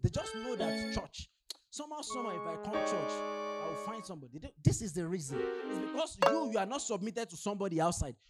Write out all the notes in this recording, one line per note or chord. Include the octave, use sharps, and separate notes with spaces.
A4 G6
A3 C#4 A6 C#7
G#3 C#6
D#4 G4 C#5 D5 C#6
C4 F#4 G4 A4 A#4
C4 D#4
A3 C#5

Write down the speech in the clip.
They just know that church. Somehow, somehow, if I come church, I will find somebody. This is the reason. It's because you you are not submitted to somebody outside.